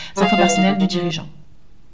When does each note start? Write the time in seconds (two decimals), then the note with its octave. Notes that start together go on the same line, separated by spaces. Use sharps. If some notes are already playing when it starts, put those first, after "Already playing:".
0.17 G3
0.20 G#3 F5
0.38 F3
0.48 E3
0.56 D#3
0.68 D3
0.80 D#3
0.92 F3